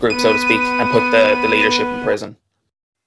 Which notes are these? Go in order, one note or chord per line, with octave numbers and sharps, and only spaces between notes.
B3 D#7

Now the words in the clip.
group, so to speak, and put the, the leadership in prison.